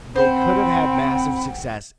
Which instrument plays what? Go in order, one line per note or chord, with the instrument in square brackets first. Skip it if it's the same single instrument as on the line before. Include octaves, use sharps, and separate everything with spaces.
[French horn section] C4 [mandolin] C5 [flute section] F#5 G5 [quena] B5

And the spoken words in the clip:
they could have had massive success